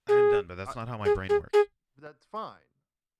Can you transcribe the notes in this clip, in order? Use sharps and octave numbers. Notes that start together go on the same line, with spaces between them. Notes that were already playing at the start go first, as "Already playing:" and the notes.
G#4
G#4
G#4
G#4